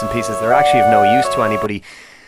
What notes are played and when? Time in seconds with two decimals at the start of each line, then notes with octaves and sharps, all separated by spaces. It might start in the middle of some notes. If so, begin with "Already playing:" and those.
Already playing: C#5 E5
0.16 F#2
0.51 F#2 D5 F#5
0.87 F#2
1.23 F#3 C#5 E5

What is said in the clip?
and pieces that are actually of no use to anybody.